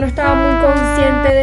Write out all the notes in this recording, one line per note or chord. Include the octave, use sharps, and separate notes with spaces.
E4
D4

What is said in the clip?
no estaba muy consciente de,